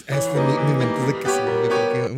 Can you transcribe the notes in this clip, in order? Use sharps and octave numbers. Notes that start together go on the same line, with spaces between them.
E3 C#5
G3 A#3 D#4 B4
E3
G3 A#3 D#4
G3
B3 G4 C#5
G3 A#4
B3 G4 C#5